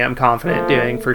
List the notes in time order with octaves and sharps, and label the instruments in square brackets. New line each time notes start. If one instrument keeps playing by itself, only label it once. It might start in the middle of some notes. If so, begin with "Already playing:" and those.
[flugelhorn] F3 [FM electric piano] A3 A#3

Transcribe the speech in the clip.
i'm confident doing for